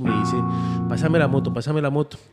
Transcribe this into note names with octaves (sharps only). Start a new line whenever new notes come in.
F2 A#2 F#4